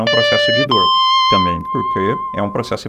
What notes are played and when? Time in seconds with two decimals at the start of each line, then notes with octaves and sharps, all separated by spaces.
0.07 D5
0.71 C6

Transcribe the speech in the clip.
a um processo de dor também, porque é um processo